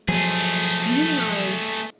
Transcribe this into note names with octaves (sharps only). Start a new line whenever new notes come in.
F3 F#3 A3 G#4